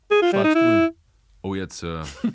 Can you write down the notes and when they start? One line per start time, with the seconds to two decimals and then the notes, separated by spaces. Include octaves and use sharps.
0.11 G#4
0.22 F4
0.33 G3
0.44 D#4
0.55 E4